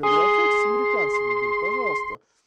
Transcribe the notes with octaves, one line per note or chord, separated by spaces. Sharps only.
G#4 C6